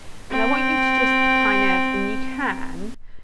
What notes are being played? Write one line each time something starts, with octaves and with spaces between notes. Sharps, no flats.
C4 G5